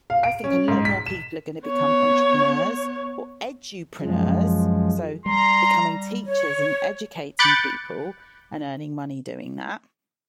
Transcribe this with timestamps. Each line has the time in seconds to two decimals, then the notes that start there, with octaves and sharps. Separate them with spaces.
0.10 F5
0.24 D7
0.44 C#4
0.68 G#2
0.85 B6
1.06 E7
1.65 B3 C#5
4.01 F#2 F3 G#3
5.26 G3 A#5 C6
6.24 C#5
7.39 B5 D6 F#6 G6 A6 C#7